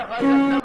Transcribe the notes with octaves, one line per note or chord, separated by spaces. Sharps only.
C#4